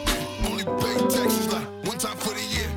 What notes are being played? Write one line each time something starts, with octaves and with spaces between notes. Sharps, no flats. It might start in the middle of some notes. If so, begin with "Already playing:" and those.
Already playing: D4
B1
A2 G3
B1 B3
A2 G3 B3
C4
B3
B1 A3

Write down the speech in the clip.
eh. Only pay taxes like one time for the year.